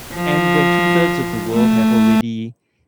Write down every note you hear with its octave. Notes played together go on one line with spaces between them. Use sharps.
F3
A3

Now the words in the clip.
And when two-thirds of the world have already